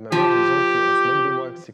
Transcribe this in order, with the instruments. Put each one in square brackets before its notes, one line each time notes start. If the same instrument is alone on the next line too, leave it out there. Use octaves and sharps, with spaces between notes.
[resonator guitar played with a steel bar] F3 [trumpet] G4